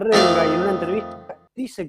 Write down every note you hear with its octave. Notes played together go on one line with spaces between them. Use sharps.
F2 D#3 A3 D5 F5